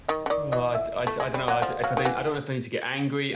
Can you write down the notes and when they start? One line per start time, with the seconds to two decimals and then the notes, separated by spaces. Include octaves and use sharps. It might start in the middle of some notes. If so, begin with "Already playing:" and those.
0.09 D#3 D#5
0.26 D3
0.30 D#3 D5
0.52 E3 D#5
0.75 E5
1.07 A3
1.20 G#3
1.34 G3
1.48 F#3 F#5
1.62 F3 F5
1.84 F#3 F5
1.97 D#3
2.05 E3 F#5